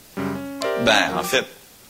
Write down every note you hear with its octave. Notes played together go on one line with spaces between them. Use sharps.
F#2 C#3 G3
C#4
G4 A#4 C5 D5 E5 C6
C#4
F3 F#3 A#4
G5 D6